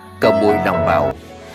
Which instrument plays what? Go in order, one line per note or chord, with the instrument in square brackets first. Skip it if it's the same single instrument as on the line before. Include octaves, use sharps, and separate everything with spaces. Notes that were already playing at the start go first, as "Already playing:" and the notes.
[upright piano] F#2 E5
F#1 F#5
F#1 E5
E5